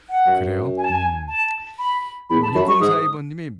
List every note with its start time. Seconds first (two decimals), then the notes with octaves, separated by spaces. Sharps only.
0.10 F#5
0.26 F#2
0.78 G#5
0.84 A5
0.92 G#5
1.28 A5
1.79 B5
2.30 E2 B5
2.43 A5
2.55 F#2 B5
2.68 C#6
2.80 G#2 D#6